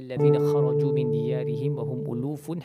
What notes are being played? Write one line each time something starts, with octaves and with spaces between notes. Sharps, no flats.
D3 A4